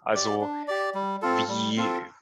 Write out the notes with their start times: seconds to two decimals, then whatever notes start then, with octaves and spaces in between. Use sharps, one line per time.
0.14 G4 D5
0.41 D4
0.68 G4 D5
0.95 G3
1.22 C4 F4 A4
1.48 G3
1.76 C4 F4 A4